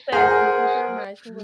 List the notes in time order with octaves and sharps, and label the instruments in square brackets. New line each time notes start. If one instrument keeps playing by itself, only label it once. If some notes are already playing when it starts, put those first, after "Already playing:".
[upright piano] G#4 A#4 [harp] C5 F#5